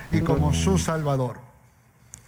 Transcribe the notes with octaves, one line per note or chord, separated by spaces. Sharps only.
G#2
E3
C#3
E2